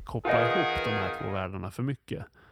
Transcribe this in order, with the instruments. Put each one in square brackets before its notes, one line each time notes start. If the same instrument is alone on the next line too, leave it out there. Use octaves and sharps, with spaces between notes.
[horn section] D#3 B3 G#4 [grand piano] F4 D#5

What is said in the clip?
koppla ihop de här två världarna för mycket,